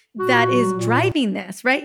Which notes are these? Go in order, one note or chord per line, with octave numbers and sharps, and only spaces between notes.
A#2 F#4
F#3
A#2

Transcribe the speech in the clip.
that is driving this, right?